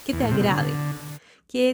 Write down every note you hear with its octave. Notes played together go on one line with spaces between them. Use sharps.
E2
A2
C3
B2
D3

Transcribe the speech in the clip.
que te agrade, que